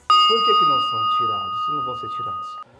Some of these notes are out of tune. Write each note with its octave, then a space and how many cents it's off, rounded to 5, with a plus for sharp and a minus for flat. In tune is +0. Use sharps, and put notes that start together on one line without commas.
D#6 -5